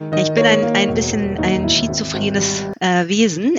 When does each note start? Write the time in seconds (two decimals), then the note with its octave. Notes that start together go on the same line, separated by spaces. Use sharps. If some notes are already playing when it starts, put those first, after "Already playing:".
Already playing: D#3 G#3
0.12 D#3 D#5
0.37 A#3 C#5
0.62 A#3
0.88 E1
1.12 E1
1.38 D#2 D#4
1.64 E1 E4
1.89 G#1
2.14 G#1
2.39 G3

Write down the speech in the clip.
Ja, ich bin ein, ein bisschen ein schizophrenes äh, Wesen.